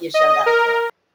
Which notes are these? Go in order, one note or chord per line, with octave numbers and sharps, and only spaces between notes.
D#5
A#4